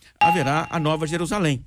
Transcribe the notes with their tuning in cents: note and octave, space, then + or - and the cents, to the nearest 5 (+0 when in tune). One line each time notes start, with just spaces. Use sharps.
G#5 +0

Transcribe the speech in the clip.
haverá a Nova Jerusalém.